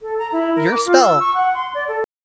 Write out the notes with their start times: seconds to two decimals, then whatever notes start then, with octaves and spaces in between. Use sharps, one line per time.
0.01 A4
0.18 A#5
0.32 E4
0.56 A#4
0.71 D6
0.86 F4
1.00 E6
1.20 C#6
1.34 F#5
1.54 C6
1.74 D5
1.88 A4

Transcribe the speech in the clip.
your spell